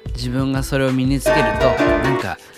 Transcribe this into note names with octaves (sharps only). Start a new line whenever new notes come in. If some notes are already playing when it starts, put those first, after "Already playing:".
A3 A#3 C4 F4 G4 D#5
B3 A#4 E5
G#3 A3 D4 F4 B4 E5
A#3 F#4